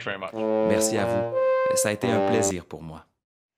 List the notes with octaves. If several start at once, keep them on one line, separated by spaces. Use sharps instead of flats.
A2
A#2
C5
G2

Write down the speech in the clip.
Merci à vous. Ça a été un plaisir pour moi.